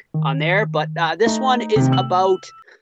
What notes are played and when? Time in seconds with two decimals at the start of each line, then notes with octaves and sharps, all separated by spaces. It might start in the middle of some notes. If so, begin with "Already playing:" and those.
0.14 D#3
1.27 A3 D#4
1.76 C3 D#3
1.92 E6 F#7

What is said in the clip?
on there. But uh, this one is about